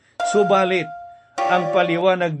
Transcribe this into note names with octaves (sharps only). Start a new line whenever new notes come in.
F5
F4 G4 C#5 D5